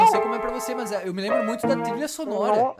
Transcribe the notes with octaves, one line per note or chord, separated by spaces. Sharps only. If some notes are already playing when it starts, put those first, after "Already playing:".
G#4 A4 E5 G5 C6
C#5 D#5 E5
E3 A#3 A#4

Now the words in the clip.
não sei como é pra você, mas é, eu me lembro muito da trilha sonora.